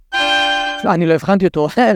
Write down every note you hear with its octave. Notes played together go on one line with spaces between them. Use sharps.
D4 F4 G5 G6